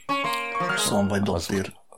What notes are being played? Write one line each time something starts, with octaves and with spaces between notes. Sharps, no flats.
C#4 C#6
A#3 C6
C#6
F3
F#3 F6
G#3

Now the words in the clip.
Szom vagy Dottir.